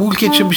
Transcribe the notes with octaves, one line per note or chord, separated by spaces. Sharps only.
D4